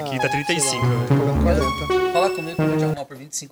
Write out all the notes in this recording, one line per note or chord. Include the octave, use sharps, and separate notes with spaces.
G#5
C6
B2
C#3
D2
C#6
F#4
E7
D#3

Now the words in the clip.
Aqui tá Ah, 35, sei lá, velho. Tô pagando 40. Fala comigo que eu vou te arrumar por 25.